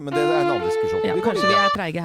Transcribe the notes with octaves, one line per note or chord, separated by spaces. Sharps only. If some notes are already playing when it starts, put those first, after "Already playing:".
F4
A4
D5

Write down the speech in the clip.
Men det er en annen diskusjon. ja, Vi kanskje kanskje vi er treige